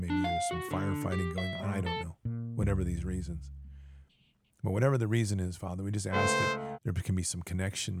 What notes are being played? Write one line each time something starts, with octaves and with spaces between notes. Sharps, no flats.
D4
F5
F#4
D3
G4
E5
G#2
A4
A#2
C#2
C#2 A3 C5